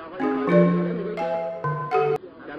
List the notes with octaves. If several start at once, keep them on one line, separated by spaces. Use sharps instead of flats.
C4 D#4 G#4
F3 F4 A#4 D5
E5 G#5
D3
G4 A4 F#5